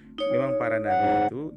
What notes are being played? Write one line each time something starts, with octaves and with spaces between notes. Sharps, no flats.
D#4 C#5
G#2 F#5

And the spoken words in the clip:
memang para nabi itu